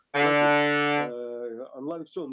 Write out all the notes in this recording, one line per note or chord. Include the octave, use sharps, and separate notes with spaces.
D3